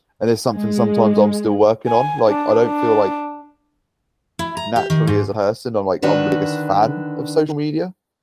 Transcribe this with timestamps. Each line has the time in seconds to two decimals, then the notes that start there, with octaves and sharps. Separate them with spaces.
0.53 G#3
1.87 G#5
2.28 D4
2.65 D4
4.39 E4
4.57 A#5
4.76 G4
4.90 D#3
5.07 G#2
6.02 D3 D#3 D4 F#4 B4